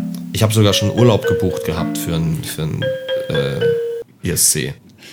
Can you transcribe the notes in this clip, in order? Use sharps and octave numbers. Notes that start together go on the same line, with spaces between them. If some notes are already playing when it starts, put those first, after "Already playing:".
Already playing: F3 G#3 B3
C#5
C5
A#4
C5
E3 A3 D4
C5
C5
B4
A#4